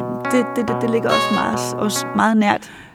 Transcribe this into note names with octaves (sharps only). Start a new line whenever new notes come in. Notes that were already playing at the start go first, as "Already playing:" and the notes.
Already playing: B2
C#4
B2
G#3 C#5
B2
C#4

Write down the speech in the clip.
Det, det, det, det ligger også meget, også meget nært